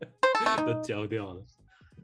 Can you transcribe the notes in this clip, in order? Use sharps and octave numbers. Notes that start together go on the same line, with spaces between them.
C5
A4
A3
D#4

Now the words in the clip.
都焦掉了。